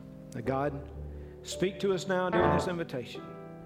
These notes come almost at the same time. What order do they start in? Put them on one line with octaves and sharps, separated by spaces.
A3 F#3 F2 D3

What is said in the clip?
Now, God, speak to us now during this invitation.